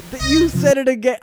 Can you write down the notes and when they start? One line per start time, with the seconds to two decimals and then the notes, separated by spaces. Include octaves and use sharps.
0.20 C2 D#5
0.53 C3 F3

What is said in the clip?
Th- you said it again.